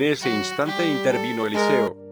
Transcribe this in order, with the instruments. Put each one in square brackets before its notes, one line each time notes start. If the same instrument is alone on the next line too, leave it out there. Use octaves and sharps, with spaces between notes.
[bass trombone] F#3 [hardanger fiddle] F#4
[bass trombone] G3 [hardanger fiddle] G4
[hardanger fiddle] A4
[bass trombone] G#3 [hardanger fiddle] A#4